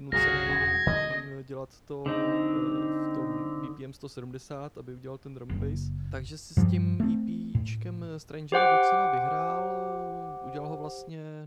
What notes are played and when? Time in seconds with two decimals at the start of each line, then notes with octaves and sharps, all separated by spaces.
0.12 G1 C2 F#4 G#4 F5 A#6
0.48 E1 C#4 G#6
0.87 D3 B3 D#5
2.06 D3 C4 D#4
5.49 F#1
6.57 G2 F3 G3
7.00 A3 C4
7.55 A2
8.52 G4 C5 F#5 D6